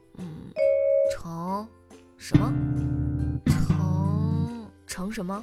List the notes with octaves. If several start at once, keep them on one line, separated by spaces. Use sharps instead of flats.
C#5 D#5
D#1 D2 C3 D4
F#2 D3 F3 B3
F#2 D3 F3